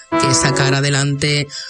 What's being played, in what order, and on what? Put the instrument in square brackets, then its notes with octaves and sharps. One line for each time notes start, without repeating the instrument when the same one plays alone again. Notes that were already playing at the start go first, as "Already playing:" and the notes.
[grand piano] E3 [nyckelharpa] E4
[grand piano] E3
E3
F#3
C#4